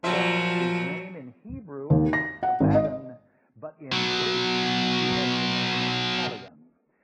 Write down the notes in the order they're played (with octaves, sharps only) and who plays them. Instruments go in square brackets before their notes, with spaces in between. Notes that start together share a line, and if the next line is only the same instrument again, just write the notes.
[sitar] A#2 F#3 E5 [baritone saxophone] F3
[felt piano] D#2
A#6
F#5
G#1
D#5
[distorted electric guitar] B2 F#3